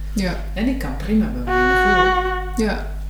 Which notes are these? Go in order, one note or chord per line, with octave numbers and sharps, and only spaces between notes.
F#4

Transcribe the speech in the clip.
Ja. En die kan prima bij mij in de groep. Ja.